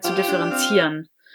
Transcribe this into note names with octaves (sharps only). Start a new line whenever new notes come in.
F4 G4
D4
C4 F5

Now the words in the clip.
zu differenzieren